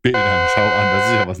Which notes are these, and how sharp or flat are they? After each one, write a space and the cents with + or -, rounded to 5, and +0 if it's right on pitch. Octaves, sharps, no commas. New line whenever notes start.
C5 -30 F#5 +0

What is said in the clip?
Bildern. Schau an, das ist ja was